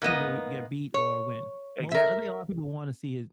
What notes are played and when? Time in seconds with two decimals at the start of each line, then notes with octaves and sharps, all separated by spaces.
0.02 G#2 A#3 B3 D#5
0.94 C#5
1.92 A#4 E5